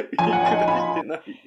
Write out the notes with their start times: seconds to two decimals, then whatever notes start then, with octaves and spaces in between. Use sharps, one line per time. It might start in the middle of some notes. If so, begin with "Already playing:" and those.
0.19 F3 G#5
0.33 F#5
0.43 D#4 G#5
0.68 F4 B5